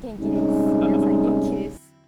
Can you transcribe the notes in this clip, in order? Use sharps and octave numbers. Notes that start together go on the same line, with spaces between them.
C3 G3 G#3 C#4 D#4